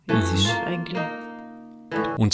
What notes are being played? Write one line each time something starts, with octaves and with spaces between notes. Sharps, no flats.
E3 A3 C#4
A#3 F4
A#3 D#4
A2 D3 E3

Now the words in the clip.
jetzt mhm. ist eigentlich... Und